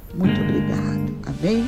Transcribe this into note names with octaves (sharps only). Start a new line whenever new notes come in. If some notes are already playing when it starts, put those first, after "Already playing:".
G2 D3 G#3 A#3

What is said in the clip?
Muito obrigado. Amém?